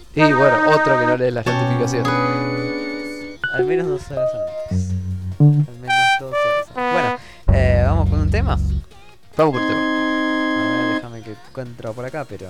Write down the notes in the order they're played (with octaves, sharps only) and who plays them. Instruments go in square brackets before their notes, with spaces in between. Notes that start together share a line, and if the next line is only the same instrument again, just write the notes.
[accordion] D#4
[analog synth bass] B2 [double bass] B3 C#4 [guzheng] G4 C#5 A5
[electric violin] D4 C#7 [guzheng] G#4 B4
[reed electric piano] F#6
F#4
D#5
F#2
D3
[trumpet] G5
D5
B3
[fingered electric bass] F#1 C#2 F#2
[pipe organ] C4 D#4 C6 G#6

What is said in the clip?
Y bueno, otro que no lee las notificaciones. Al menos dos horas antes. Al menos dos horas antes. Bueno, eh, vamos con un tema. Vamos con el tema. A ver, déjame que encuentro por acá, pero.